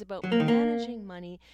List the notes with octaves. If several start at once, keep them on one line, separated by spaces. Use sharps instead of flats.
F#3
A#3
D#3
A#3